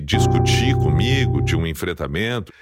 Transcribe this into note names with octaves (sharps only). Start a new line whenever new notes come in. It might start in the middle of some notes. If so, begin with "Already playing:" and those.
A#1 F#2 B2 F4 G4 G5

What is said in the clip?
discutir comigo, de um enfrentamento.